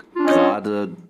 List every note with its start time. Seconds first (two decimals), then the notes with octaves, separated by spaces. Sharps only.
0.16 F4
0.19 D4
0.23 C#4
0.26 D#5
0.30 C#5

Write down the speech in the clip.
gerade